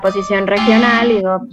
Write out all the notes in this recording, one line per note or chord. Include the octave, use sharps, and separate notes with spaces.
D5 D#5
G2 A3 F4 G4 G#4 E5